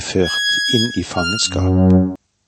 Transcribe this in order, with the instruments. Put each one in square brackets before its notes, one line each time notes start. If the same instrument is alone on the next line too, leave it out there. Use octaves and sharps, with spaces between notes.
[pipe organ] G#6
F6
F#2